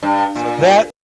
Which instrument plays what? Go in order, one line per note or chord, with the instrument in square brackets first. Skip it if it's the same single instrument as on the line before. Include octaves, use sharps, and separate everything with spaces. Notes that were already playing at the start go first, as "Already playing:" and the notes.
[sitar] G2
A#2